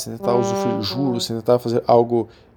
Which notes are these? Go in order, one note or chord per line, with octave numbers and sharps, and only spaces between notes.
G3
F#3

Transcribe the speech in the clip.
sem tentar usufruir juros, sem tentar fazer algo